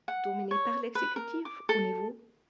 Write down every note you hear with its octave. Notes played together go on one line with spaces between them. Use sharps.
F#5
C#5
B4
A#4
D6
A4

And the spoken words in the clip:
dominée par l'exécutif au niveau